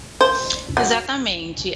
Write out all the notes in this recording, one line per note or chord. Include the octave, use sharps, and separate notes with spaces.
C5
F#3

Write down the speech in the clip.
Exatamente.